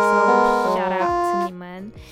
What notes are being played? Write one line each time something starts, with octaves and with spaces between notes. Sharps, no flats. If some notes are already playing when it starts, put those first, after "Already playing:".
Already playing: G#3 A#4
B3
F#3
F4